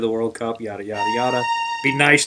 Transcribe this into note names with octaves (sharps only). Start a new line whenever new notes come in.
A#5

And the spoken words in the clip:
the World Cup yada yada yada. Be nice